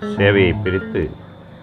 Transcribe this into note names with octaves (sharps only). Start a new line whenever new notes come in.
G#3
G#2
A2
G#2
F6
A3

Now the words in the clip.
சேவையை பிரித்து